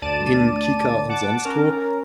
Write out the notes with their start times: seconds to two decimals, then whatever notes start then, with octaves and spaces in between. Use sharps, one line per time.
0.02 D2 D5 A5 D#7
1.09 F#5 A5 D6
1.45 C#4 A#4